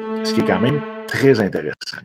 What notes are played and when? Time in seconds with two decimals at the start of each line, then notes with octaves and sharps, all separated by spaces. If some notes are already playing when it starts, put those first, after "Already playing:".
Already playing: A3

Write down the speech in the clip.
ce qui est quand même très intéressant.